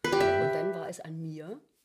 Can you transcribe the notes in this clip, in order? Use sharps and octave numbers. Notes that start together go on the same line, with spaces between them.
B4
G4
E5